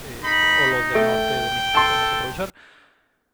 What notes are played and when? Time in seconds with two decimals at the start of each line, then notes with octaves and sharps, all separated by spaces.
0.24 D#4 B5
0.95 A3 G5
1.75 A4 A5 C6